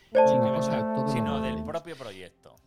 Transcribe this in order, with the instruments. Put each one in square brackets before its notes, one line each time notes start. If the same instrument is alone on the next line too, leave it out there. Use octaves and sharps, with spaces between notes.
[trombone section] A3 [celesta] C5 D5 A5